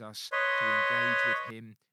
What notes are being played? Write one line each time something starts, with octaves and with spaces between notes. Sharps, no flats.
B4 C#5 D#5 C6